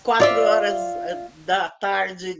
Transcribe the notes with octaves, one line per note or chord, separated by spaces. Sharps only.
F4 D5 E5